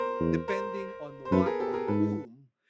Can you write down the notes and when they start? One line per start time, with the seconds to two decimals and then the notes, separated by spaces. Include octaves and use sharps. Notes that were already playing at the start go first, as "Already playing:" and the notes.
Already playing: A#4 C5
0.20 E2
0.48 A#4 C5
1.25 C5
1.31 F#2 A4 B4
1.46 G#4 A#4
1.60 G4 A4
1.73 G#4 A#4
1.87 G#2 A4 B4